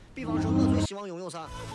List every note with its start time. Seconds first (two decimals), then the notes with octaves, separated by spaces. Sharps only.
0.16 E2 G2 C4 D#4